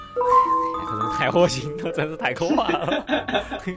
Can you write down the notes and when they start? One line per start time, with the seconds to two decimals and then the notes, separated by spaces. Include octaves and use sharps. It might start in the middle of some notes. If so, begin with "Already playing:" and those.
Already playing: D#6
0.16 B4 B5
0.31 C6
0.45 E4
0.74 D#4 D#6
0.87 E6
1.01 D#4 D#6
1.33 D#4
1.61 A4
1.90 C5
2.19 C5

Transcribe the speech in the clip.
哎可真是太恶心了，真是太可怕了，